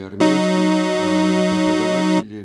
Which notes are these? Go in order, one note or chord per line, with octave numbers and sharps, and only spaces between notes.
F#3 D#4